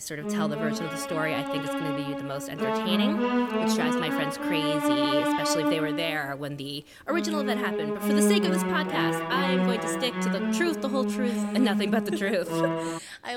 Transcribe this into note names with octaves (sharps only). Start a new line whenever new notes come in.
G#3
A3
C#4
A3
G#3
B3
A3
B3
C#4
D4
G#3
G#3
F#3
E3
F#3
E3
F#3
A3
G#3
E3